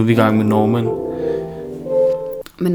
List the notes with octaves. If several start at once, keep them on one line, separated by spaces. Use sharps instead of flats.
G2 D3 A3 C4
E4 G4
D2 C3 E3 F4 A4
G4 A#4
E2 D3
A4 C5